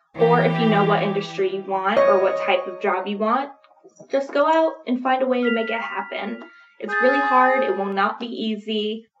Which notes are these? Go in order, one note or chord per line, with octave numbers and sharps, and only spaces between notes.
E3 G4
C#5 D#5
F6 B6 F7
G#4 G6 A6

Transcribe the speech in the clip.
Or if you know what industry you want or what type of job you want, just go out and find a way to make it happen. It's really hard. It will not be easy.